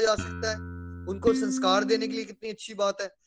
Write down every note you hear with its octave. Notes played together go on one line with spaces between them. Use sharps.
F2
C4